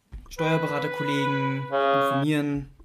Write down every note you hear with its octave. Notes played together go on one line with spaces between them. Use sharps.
B4
C#3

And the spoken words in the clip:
Steuerberaterkollegen informieren